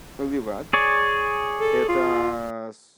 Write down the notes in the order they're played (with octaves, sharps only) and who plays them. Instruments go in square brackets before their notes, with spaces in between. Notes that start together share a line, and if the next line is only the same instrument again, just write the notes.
[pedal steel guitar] G#4 C#5 D5
[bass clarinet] A4
F4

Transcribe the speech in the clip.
ливад, это